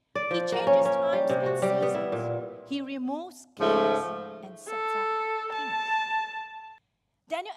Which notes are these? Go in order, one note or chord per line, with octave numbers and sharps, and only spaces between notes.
D5
F3
A#3
C#4
C#4
G3
C3
F#4
G3
B3
E4
A#2
G#2 C#3 F3 A3
A4
A5